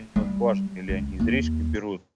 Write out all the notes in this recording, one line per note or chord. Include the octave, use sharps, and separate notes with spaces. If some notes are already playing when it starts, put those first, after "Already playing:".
G3
C#2
D#2